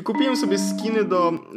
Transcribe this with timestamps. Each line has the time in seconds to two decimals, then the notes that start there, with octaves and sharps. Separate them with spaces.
0.15 D4
0.48 G3
0.81 B3
1.15 E4